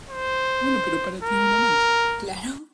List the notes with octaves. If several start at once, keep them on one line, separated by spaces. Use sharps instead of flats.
C5
A#4